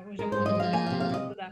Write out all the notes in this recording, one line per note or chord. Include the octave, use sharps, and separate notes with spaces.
G#3 A#4
G#2 C5
D#5
G#3 F5
A#3 G#5
C3 F5
F5
C3 D#5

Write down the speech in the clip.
O japonês, uhum, fosse estudar.